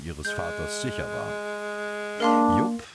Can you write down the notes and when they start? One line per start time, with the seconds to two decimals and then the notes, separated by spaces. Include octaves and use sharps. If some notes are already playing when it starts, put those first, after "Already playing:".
0.25 G#3 G6
2.20 A#3 D4 A#4 F5 C6